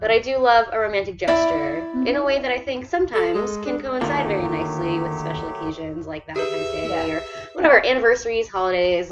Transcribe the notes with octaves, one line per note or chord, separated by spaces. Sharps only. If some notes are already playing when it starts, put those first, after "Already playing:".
E4 D5 E5
A4
G#3
D4
D3 D#3 F#3 A3 A#3 F4 G4
G4 G#4 B4 E5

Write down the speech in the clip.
but I do love a romantic gesture in a Mhm. way that I think sometimes can coincide very nicely with special occasions like Valentine's Day Yes. or whatever anniversaries, holidays.